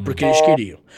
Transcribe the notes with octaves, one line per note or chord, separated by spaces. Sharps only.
D#3